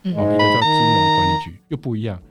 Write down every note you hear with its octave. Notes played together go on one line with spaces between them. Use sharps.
G#2 G#3
B5
D#3 A#5